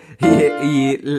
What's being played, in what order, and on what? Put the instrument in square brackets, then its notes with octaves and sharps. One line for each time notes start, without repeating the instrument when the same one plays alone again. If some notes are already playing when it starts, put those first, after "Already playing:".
[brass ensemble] F2 D3 F3 A3 [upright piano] D4 F4